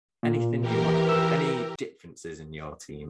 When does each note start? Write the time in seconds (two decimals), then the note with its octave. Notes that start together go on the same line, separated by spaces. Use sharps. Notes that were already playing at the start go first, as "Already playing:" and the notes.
0.23 A#2
0.59 E3 G4 A#4
1.09 E6